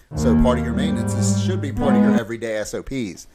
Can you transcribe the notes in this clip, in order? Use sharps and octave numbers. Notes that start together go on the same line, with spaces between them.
D#2 A#3
G#2 G3
G#3 B3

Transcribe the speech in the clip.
So part of your maintenance is should be part of your everyday SOPs.